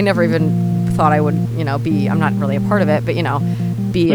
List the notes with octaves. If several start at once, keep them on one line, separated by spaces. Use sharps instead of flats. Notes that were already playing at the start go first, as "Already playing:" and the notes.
Already playing: A#2
A3
F3
A#2 G3
F3
F3
G3